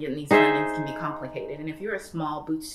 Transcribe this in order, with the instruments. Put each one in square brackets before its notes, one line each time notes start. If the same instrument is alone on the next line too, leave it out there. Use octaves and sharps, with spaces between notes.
[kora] D#4 G#4 C5 E5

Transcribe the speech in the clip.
getting these fundings can be complicated. And if you're a small boots